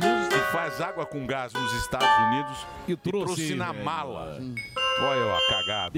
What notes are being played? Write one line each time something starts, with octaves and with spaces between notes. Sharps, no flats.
F4 G#4 F5
G4 C#5 D#5 F#5
B4
D5 G5 A5
C#7
C5 E6 F7
F7 G7